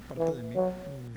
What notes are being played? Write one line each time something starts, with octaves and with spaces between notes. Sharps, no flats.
E3
F#3